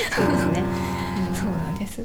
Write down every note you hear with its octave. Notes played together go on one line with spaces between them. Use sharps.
D#1 F#2 C3 F3 D5